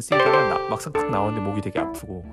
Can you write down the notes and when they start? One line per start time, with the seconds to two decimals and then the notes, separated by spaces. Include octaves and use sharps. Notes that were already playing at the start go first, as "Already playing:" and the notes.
0.12 G4 D5
0.20 C5
0.26 A4
0.33 C5
0.95 D4 A4
1.77 E4